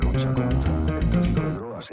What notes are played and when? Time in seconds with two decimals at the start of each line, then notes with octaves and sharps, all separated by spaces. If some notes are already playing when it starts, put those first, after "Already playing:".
0.02 A#1
0.14 C3
0.37 B2
0.51 C2
0.66 D#2
0.88 D#3
1.01 A1
1.14 F3
1.25 A1
1.37 D#3